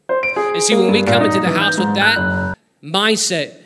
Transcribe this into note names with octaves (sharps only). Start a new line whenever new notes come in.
C5
D7
G#4
A#3
G2
A#2
D#4
E3
G6
G#2
F#6
F#1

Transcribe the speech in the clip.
And see, when we come into the house with that mindset